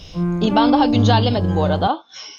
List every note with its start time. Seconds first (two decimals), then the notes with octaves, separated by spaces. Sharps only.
0.15 F3
0.49 D4
0.90 G#2
1.34 F#2